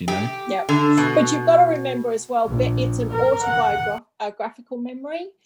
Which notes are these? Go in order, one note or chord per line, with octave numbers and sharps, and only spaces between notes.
G4
D3
B2
A#1
A#4
F#5